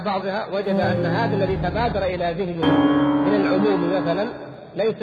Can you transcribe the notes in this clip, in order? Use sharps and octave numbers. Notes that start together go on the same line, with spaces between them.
G3
A#2 E3 F3 C5
C#4
F#1 D#2 D#3
F#1 C#2 D3 C#4 G7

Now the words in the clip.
بعضها وجد أن هذا الذي تبادر إلى ذهنه من العموم مثلا ليس